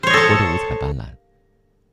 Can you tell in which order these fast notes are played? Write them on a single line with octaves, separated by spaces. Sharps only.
C5 C#5 D#5 A4 A5